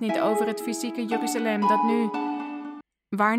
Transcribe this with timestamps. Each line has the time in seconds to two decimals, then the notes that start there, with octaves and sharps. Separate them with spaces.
0.09 E4 E5 G#5
0.34 G#4
0.60 E4
0.85 E4
1.11 D4 F#5 A5
1.37 B4
1.62 D4 G#5 B5
1.88 G#4
2.14 D4 F#5 A5
2.40 D4
2.65 D4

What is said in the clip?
niet over het fysieke Jeruzalem dat nu waar